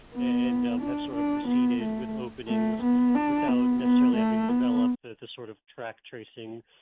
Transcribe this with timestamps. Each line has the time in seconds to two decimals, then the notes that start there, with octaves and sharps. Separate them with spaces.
0.14 B3
0.80 D4
1.14 D4
1.48 B3
1.82 A3
2.48 A3
2.82 B3
3.15 D4
3.48 B3
3.82 B3
4.16 A3
4.49 B3